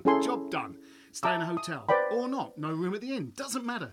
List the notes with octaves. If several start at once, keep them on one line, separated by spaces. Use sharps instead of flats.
C#4 E4 G#4 A4 G#5 C6
E5 A5 A#5 D6 E6
D#6
B4 C5 D5 G5 B5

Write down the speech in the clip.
job done. Stay in a hotel, or not, no room at the inn, doesn't matter.